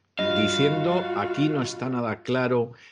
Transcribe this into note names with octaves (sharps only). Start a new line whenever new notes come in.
G2 F4 F#4 D#5 F5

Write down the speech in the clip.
diciendo aquí no está nada claro